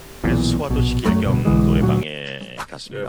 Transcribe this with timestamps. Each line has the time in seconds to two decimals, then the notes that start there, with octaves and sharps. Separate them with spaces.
0.24 B1 E2 A#2
0.70 A#1 B2
1.06 F#2 F#3 A3
1.26 D1 G1 G2 B2
1.45 B1 D3 E3 G#3
1.80 D2 A#2 F#3